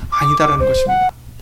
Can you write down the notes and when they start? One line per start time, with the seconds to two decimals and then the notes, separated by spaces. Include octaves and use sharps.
0.12 D6
0.40 D6
0.60 C5
0.88 F#5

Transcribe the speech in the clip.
아니다라는 것입니다.